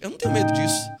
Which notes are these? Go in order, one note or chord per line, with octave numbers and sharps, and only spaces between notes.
A2 C#3 D#4 G5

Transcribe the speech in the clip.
Eu não tenho medo disso.